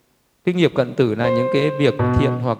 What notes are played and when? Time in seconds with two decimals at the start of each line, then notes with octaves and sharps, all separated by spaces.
1.24 C5
1.99 B2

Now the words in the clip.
cái nghiệp cận tử là những cái việc thiện hoặc